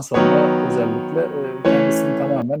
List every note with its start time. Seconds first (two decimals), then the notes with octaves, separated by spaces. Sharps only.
0.14 D#3 F#3 B3 C#5
1.65 E3 A3 C#4 C#5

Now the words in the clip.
sonra özellikle e, kendisini tamamen